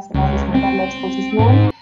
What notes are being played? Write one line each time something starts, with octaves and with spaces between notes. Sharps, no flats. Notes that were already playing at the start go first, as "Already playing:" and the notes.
C#2
C4
G#2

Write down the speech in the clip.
se va a desmontar la exposición,